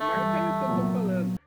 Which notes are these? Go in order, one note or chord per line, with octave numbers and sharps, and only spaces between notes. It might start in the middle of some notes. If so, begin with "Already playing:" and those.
Already playing: A3
G2 E3 G3
C2 A#2 F#3 B3